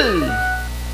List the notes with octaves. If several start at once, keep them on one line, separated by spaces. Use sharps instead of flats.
D#6
D6
D#5
F#5